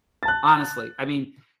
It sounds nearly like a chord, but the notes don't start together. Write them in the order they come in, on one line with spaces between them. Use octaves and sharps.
A6 A5 F#6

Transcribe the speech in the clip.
honestly. I mean